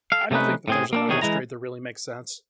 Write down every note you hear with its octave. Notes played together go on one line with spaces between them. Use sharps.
A4 F5
C3 A3 C#4 D#4 B4
A2 C4 G#4
A#3 C4 D4
E2 C3 D#3 G#4 C#5
E3 G#3 E4 A#5